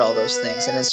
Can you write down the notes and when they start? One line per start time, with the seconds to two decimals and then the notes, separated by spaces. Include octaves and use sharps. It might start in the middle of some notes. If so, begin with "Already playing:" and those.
Already playing: B3
0.12 A4
0.34 B4
0.45 E5
0.57 F5
0.67 G#5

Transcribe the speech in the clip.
all those things. And it's